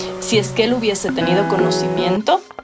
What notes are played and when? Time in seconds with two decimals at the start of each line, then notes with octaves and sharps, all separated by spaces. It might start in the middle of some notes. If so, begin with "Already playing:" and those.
Already playing: F#3
1.21 E3
1.59 F#3
1.98 F#3